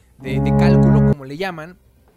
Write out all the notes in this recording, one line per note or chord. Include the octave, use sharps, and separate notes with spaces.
C#2 C#3 G#3 C#4